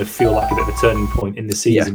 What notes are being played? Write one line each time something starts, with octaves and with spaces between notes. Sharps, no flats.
F#5
A#1 E5
F#5
A#1 G5
B5
A#1 C#6
A#1 C#6
A#1 C#6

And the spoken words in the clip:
of feel like a bit of a turning point in the season.